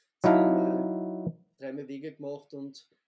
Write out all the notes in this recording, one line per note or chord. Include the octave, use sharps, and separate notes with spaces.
F#3 D#4 E4 F5 A5